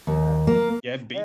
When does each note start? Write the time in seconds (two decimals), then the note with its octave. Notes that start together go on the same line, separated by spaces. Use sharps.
0.07 D#2
0.47 A#3